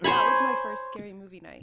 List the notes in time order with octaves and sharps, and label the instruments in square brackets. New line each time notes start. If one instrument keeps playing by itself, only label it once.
[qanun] C5 C#5 G#5 B5